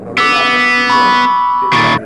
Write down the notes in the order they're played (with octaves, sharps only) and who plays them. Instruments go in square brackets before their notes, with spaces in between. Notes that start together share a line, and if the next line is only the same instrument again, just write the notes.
[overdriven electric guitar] B3 [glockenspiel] D6 E6
[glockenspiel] B5 C#6
[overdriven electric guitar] A#2 D#3 [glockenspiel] C#6 A6